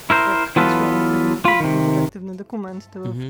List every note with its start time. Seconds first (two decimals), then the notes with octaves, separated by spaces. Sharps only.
0.10 E4 A#4 C5
0.56 E3 F#3 B3 F4 A4 B4
1.45 F4 B5
1.60 C3 D#3